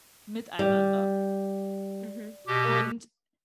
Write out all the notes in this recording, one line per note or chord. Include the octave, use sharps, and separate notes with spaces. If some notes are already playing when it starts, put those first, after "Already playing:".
G3
B2 G4